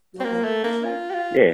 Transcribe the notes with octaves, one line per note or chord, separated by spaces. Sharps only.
C4
A#3
A3
A#3
F4
G4
F4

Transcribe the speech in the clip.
Okay. Okay. Yeah.